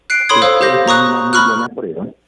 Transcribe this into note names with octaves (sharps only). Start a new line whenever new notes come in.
F#6 C7 D7
A4 C#5 B5 C6 D#6 G#6
A4 C5 F5 E6
G4 C5 F5 G6 A#6
A#5 C#6 D#6 F#6
B5 C#6 F6 F#6